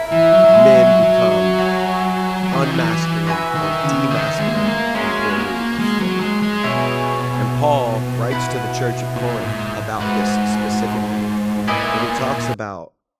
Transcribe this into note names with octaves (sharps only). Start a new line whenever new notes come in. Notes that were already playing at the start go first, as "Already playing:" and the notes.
Already playing: E4 A#4 E5
E3
F#3
F#3
G#3
F#3
F#3
F#3
F#4 C#5 G#5
F#3
E3
D#3
E3
F#4 B4 E5 G#5
D#3
C#3
D#3
G#3
A#3
G#3
A#3
G#3 C#4 F#4 A#4
A#3
G#3
F#3
G#3
G#3
B2 E4 G#4 C#5 G#5
E4 B4 F#5
A#2
G#2
G#2 F#4 B4 F#5
A#2 E4 B4 D#5 G#5